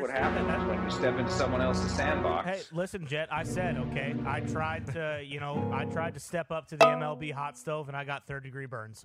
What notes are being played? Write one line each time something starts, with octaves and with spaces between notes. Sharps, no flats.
B1 F2 A#2 F#3
D1 B2 D3 A#3
E2 G#2
F2 G#2 C#3 B3 A#4 G#5
B3 E5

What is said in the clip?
what understand that. happens That- when you step into someone else's sandbox. Hey, listen, Jet. I said okay. I tried to, you know, I tried to step up to the MLB hot stove, and I got third degree burns.